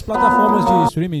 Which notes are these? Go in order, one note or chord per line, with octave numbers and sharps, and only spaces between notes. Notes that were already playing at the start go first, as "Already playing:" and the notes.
F#3 B3
A#2
A#2 G#3
F#3 A#3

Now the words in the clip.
plataformas de streaming